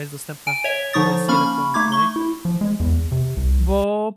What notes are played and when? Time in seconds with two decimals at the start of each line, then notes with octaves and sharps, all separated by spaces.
0.47 G#5 D7
0.64 C#5 E5
0.93 D3 F3 D#4 C#6 D#6 A6
1.28 A#3 C#4 B5 C#6 F6
1.74 A3 D#4 D6 G#6
1.92 C#6 G7
2.16 E4
2.45 F3
2.61 G#3
2.80 E2
3.12 C3
3.37 C2